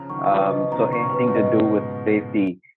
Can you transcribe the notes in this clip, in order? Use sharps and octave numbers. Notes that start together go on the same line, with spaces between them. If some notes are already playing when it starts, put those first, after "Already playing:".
Already playing: C#3 F3 A#5
D#3 F#3 C#6
C#3 F3 B4
C#3 F3 D#5
B2 D#3 A#5
C#6
A#2 C#3
B4
G#2 B2
D#5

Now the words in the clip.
Um, so anything to do with safety